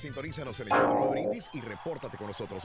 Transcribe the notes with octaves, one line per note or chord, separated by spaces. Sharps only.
A#1 G#2 F#3 C4 F5 G#5